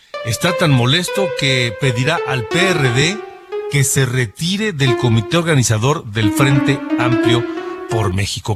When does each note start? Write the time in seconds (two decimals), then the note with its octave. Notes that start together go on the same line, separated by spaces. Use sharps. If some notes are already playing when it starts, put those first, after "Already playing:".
0.14 D5
0.47 C5
1.08 B4
1.15 C5
1.49 C5
1.83 B4
2.17 A4
2.51 F#4
2.58 F4
2.66 F#4
2.84 G4
3.52 G#4
4.87 F4
6.22 D#4
6.39 D4
6.50 C#4
6.55 D4
6.90 D#4
7.00 E4
7.12 E4
7.23 F4
7.57 F#4
7.91 F4